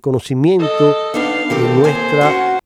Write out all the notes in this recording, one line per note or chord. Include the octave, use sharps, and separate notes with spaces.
A4 D#5
B3 D4 D#4 F5
D#3 C4 G4 A4
D#2 C5 G#5
C#4 F#4 F#5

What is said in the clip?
conocimiento de nuestra